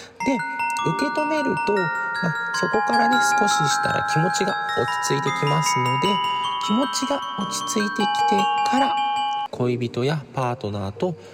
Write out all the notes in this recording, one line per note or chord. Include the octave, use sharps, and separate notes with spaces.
A#5 C7
F#6
A#5
D6
F#6
A#5
F#6
A#5
F6 A#6
F6
F6 G#6
F6
C6 G#6
G#5
G#5 G#6
F6
G#5
E6
G6
G6
E6
G#5 G#6
G6
E6 G#6
E6 A#6
B5 A#6
B5
D#6 C7
B5
B5 C#7
B5 F7
B5 F#7
B5 F7
C#6 G7
E6 F#7
G6 G7
C#6 F#7
C#6
C#6
C#6
G6
G#5 F#7
G#5
C#6 F7
G#5
G#5 F#7
G#5 G7
G#5 F#7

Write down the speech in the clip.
で受け止めると、まあ、そこからね少ししたら気持ちが落ち着いてきますので気持ちが落ち着いてきてから恋人やパートナーと